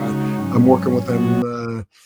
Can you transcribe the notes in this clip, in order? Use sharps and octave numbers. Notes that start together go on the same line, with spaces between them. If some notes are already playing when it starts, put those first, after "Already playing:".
Already playing: C#3 G#3 D#4 F#4
G#2 F#3 C#4
B2 F#3 B3 F#4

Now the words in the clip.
I, I'm working with them uh,